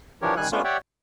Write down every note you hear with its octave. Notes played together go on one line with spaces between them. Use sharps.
E3 F3 D4 G4 A#4 C#5
D#3 G3 G#5 F#6
A3 B3 C#4 D4 F4
G4 C#5 D5 E5 F#5 G5